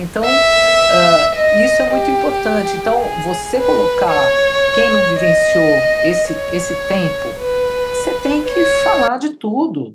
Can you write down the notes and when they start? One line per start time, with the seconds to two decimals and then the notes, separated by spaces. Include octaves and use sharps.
0.26 E5
1.35 D#5
1.91 G4
3.00 G#4
3.56 B4
4.10 C#5
5.20 D#5
6.30 C#5
7.40 B4
8.50 C#5